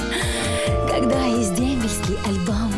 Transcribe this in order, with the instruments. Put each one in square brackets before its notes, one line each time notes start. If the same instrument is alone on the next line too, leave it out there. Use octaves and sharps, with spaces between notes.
[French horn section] E4 F4 G#4 A4 D5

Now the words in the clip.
когда есть дембельский альбом.